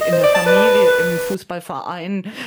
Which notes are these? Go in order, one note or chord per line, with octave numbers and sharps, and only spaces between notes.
D#5
C5
D5
A5
B4